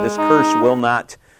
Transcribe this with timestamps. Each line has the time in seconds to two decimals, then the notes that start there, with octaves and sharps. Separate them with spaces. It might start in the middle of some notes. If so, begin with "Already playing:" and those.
Already playing: G#3
0.18 D#4